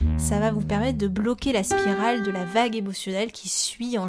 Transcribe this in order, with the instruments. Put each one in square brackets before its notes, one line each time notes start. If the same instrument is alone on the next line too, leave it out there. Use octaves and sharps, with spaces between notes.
[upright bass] D#2
B3
[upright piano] G4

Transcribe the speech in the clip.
ça va vous permettre de bloquer la spirale de la vague émotionnelle qui suit en